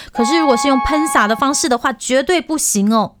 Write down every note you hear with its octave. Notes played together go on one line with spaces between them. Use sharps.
G#5 C#6